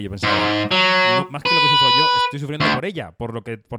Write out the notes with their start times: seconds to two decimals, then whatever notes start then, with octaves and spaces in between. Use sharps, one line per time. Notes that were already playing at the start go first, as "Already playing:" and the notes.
0.23 G#2
0.71 F#3
1.46 B4
2.60 D2